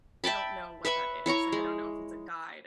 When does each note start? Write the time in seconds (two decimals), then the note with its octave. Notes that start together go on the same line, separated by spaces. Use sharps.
0.24 E5 G5 A5 B5
0.85 B4 E5 B5 C#6
1.26 E4 C#5 A#5 C#6
1.52 G#3